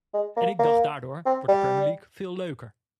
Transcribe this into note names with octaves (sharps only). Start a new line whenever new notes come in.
G#3
A#3
A#3
C4
G3